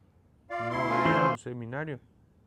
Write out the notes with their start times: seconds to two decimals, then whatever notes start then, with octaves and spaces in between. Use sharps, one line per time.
0.50 F4 D5 F5
0.70 D2 E4 C6
0.89 A3 C#4 F4
1.05 E3 C5